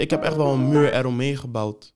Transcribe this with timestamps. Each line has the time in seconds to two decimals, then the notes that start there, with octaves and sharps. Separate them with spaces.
0.11 D#4
0.25 A#4
0.45 F4
0.60 D#4
0.75 A4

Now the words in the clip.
Ik heb echt wel een muur eromheen gebouwd.